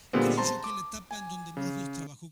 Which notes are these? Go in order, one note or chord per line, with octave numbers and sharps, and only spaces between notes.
A#2 D3 G3 G#3 B3 C4
C5 A5 A#5 C6
D6
G#5
C#3